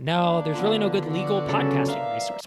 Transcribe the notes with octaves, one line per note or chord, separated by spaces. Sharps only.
A#3 D4
D3 F3 B3
F#4 D5
C#3 F#3 A4
A#4 D5 E5 F5